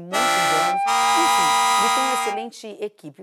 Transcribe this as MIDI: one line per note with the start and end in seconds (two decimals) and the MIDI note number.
0.14 0.69 53
0.14 0.69 62
0.14 0.69 76
0.14 2.40 79
0.88 2.31 58
0.88 2.31 83
0.88 2.31 87